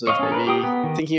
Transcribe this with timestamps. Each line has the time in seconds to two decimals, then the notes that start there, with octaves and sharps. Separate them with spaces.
0.07 C#5 D#5 F5
0.19 C#4 A4
0.32 A#4 B4
0.47 G4 G5 D#6
0.64 B3
0.83 D#3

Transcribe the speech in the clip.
of maybe thinking